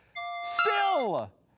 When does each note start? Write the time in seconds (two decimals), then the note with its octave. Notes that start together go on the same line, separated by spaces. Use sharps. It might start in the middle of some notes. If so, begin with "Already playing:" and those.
0.16 F5 D6
0.59 E6 F6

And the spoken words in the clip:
Still,